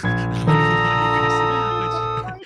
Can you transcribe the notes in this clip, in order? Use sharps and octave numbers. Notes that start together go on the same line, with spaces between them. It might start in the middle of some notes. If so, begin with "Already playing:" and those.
A#1 G#6
D3 D#3 F4 A4 A#5 D#6